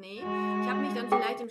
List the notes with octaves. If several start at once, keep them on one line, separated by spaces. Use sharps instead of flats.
G#3 F#4
G#4 G5 D6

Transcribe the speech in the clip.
Nee, ich habe mich dann vielleicht im